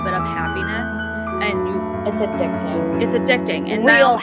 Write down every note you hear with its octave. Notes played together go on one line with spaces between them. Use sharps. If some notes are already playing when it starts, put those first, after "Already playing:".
Already playing: E2 A3 D6
E2
E6
E2
F#6
E2
G6
A3 F#6
A3
F#6
A3
D6
F#3
G2
A3
G2
A3
F#2
F#2
E3
F#2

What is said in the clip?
bit of happiness and you It's addicting. it's addicting. And Real